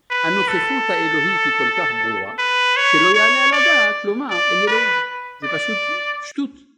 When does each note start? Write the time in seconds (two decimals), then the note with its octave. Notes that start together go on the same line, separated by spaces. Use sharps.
0.11 B4
0.48 A4
2.39 B4
2.76 C#5
3.14 C#5
3.52 D5
4.30 D5
4.67 B4
5.43 D5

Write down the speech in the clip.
הנוכחות האלוהית היא כל כך ברורה, שלא יעלה על הדעת לומר אין אלוהים. זה פשוט שטות,